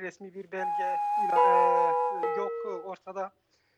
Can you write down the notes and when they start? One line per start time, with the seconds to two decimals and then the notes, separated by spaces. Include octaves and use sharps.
0.59 G#5
1.36 B4 B5
2.23 A#4